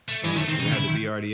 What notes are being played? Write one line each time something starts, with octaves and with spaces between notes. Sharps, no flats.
A3
E3 G#3
D#3 A3
D#3 C4
C#3 D#4
D#3
C#3 E4
D#3